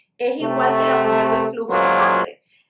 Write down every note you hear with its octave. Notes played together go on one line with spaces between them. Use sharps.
C3 A3
F#2 A#2 F#3 G#3 F4 C5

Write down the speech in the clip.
Es igual que la mujer del flujo de sangre.